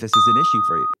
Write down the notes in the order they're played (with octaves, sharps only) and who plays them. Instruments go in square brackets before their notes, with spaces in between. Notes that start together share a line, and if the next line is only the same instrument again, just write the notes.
[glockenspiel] D#6